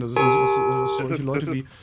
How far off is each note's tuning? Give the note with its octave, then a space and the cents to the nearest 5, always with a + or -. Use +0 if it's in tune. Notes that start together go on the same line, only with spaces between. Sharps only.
G4 +15 A#4 +0 G#5 +35